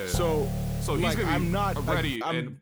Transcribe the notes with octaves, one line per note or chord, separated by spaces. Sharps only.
D1 F#3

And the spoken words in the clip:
yeah. So so he's like, gonna be I'm not ready I'm, and